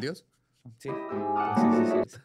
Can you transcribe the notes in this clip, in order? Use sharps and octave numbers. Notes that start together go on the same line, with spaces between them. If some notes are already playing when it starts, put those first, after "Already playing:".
E4 G4 D#5
G#2 G4 E6
F#5 G5 A5 D6 D#6 F6
F#3 G3 A3 A#3 D#4 E4
F4 F#4 A4 C5 D#5
F#4 G#4 C#5 D5 E5